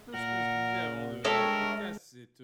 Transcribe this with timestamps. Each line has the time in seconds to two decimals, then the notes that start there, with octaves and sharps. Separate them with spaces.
0.14 A#2 A#4 F#5
1.25 G#3 D4 A4 A#4 C#5 E5 G5